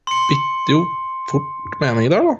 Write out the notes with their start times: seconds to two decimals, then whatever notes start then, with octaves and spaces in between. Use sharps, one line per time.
0.07 C6 C#7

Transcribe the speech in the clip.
bytter jo fort mening der, da.